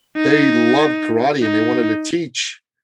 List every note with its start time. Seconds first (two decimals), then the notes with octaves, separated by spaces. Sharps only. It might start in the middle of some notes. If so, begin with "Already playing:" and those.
0.16 D#4
1.42 D#4